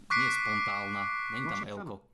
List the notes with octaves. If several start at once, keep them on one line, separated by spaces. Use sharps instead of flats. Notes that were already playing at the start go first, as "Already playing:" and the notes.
C#6 D6 F#6 B6 C7 D7